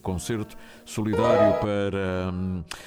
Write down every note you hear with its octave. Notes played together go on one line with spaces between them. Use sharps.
A#4
B4
D#5
E5
G#5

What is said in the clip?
Concerto solidário para, hum,